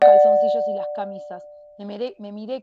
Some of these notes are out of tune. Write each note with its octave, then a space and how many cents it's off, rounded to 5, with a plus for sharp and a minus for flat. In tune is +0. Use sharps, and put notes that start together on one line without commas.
D5 +10 F#5 +0